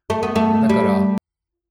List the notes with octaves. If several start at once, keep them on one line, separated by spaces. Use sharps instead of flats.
A3
B3
A3
G3